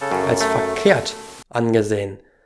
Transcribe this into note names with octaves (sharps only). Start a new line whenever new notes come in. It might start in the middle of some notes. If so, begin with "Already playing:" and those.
Already playing: C#3 A4
F#2
A3